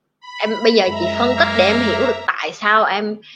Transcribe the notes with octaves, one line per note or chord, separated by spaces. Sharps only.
B5
F#2 G#3 E5 A#5
A#3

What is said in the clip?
em, bây giờ chị phân tích để em hiểu được tại sao em